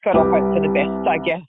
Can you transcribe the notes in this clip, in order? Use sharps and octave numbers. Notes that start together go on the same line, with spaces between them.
C2 G3 B4 G5 D6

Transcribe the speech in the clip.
gotta hope for the best, I guess.